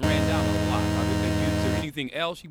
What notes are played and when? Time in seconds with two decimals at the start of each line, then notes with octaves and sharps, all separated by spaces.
0.03 E2 G#2 D#4